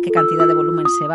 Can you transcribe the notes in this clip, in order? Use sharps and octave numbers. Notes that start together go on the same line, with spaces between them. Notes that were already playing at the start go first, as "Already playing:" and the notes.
Already playing: F4
A4
E6
F4 E6
F4
D#6